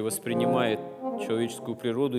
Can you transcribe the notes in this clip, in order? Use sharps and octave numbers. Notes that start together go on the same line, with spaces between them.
D#3 G3
C#3 F3
C4
A#3
G#3
D#3 G3
C3 D#3
C3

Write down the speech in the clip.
воспринимает человеческую природу